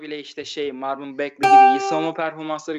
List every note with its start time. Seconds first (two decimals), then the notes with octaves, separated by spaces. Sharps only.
1.43 G4